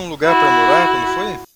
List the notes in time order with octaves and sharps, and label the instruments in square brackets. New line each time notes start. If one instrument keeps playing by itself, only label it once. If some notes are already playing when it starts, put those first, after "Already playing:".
[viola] E4 F#4